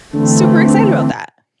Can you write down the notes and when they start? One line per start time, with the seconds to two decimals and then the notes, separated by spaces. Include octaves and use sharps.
0.13 D3 E3 A3 C4
0.68 D3